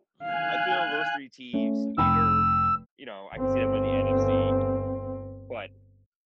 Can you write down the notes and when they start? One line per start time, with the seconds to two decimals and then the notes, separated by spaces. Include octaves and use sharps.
0.23 F5 G#5 F#6
1.53 A3 C#4
1.98 F1 G5 B5 E6
3.35 G1 C4